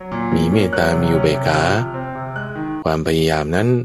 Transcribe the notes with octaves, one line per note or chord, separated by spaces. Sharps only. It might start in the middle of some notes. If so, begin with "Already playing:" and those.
Already playing: F#3
A#2
A#3
C#4
F#3 F#6
C3
C#4
C3
F3 F6
C3
C4
C3
G#3 F#6
D#3